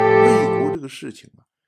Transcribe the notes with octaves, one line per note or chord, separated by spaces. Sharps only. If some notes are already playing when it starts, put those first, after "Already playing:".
Already playing: A2 F3 G4 A4